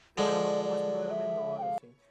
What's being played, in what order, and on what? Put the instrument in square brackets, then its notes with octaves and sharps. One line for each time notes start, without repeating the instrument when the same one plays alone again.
[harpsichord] D3 F3 G#3 [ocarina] D5
[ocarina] D5
E5
G5
F5